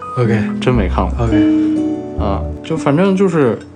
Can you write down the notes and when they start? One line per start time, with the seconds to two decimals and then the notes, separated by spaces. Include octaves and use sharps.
0.02 D#6
0.26 G#3
0.75 C2
1.32 D#4
2.18 D#2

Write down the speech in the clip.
，OK 真没看过 OK，啊。就反正就是